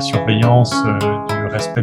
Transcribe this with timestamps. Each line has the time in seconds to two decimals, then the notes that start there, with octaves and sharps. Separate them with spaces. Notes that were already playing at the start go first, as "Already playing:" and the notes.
Already playing: C#3
0.13 E3
0.42 E3
0.71 C#4
1.01 G#3
1.29 E4
1.59 E3